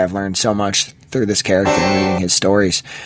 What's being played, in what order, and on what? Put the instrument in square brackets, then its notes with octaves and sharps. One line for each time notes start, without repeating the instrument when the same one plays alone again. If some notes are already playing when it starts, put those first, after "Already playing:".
[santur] F#3 G3 E5 [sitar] A3 C4 D4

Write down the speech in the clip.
I've learned so much through this character and reading his stories